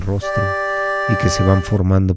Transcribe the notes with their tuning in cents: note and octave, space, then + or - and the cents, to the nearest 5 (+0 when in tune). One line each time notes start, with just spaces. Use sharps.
G4 +10 D5 +0